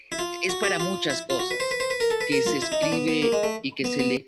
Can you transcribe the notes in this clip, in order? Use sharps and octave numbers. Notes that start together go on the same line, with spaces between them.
E4
F4
F#4
G4
F4
E4
F4
F#4
B4
C5
B4
C5
B4
A#4
A4
B4
A#4
F4
E4
D#4
D4
B3
B3
A#3
G#3
A3
B3
B3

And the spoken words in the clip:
es para muchas cosas que se escribe y que se lee.